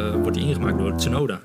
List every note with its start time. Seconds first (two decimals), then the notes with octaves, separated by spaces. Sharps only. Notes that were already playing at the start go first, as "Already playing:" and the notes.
Already playing: F2
0.13 F3 A3 D4 F4
0.61 E2 C3 F3 G#3